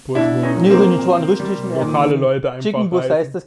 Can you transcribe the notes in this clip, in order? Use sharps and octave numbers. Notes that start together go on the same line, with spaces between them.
B2 D4 E4
C#4 D#4
F#3 A3
A#3 C4
A#2
G3
A#2